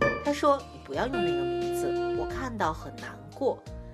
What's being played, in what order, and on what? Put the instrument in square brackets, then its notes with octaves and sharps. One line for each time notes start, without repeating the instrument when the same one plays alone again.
[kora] D5
[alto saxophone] F4